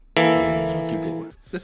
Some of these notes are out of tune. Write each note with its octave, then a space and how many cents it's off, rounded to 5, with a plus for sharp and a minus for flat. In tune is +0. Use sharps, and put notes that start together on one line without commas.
E3 +0 A#3 +0 A4 +0